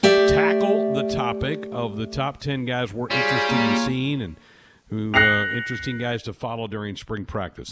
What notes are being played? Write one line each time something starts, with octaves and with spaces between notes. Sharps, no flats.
A3 G4 D5 E5
G3 F4 G#4 C#5
A#3
F#6 A#6 C7 C#7 F7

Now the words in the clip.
tackle the topic of the top 10 guys we're interested in seeing and who uh, interesting guys to follow during spring practice.